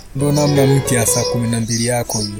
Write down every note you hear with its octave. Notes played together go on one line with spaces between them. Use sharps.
F#2 B4
F#4
F3 G#4
A#4
B4
F3 C#5
B4
F#2
C#5